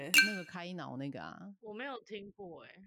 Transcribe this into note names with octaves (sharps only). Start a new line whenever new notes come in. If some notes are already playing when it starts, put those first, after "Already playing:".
G6 D7 E7 F7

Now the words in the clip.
那个开脑那个啊，我没有听过哎、欸。